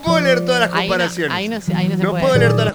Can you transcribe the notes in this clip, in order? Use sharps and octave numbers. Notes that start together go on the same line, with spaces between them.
F3 D5
E3 F#3
A#2 D#3 F#3 E4 G#4 D5